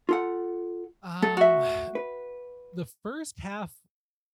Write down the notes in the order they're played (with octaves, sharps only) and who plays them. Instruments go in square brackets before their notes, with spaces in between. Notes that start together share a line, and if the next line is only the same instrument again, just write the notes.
[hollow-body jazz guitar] F4 A4 F#5
[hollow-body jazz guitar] A3 [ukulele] A4
[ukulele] F#4 E5
[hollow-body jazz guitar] B4